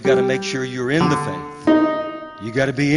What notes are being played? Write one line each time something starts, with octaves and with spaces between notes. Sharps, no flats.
G3
D3
D#4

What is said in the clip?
got to make sure you're in the faith. You got to be